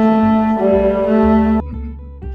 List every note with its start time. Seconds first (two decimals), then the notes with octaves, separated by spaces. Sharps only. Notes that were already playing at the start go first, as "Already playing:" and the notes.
Already playing: A3
0.60 G3
1.07 A3